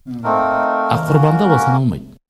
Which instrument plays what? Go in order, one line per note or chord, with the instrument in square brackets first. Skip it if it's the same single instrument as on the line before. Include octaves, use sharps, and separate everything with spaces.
[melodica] A3 A#3 C4 D#4 A#4
A#3 C#4 F#4 A#4
A#3 A#4